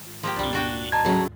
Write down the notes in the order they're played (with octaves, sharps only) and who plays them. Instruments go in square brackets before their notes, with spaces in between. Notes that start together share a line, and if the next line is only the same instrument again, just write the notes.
[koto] F3 A#3 G4
G3 D4
D4 F#4 G5
[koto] B2 [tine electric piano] A5 A#5 G#6
[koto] A2 A3 [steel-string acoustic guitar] C#3 F#3